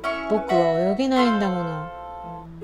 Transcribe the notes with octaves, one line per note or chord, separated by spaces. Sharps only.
C#4 E5 C#6
F#4 E5
F4 A4 C5